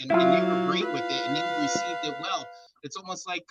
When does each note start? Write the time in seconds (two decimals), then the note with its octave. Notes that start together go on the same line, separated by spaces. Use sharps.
0.10 F#3 E4 F4 F5
0.85 B4 F5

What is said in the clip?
and, and they were great with it, and they've received it well. It's almost like.